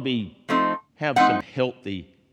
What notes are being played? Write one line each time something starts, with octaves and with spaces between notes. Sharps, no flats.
F3 A3 C4 D#4
F3 A3 C4 D#4 F#5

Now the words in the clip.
be have some healthy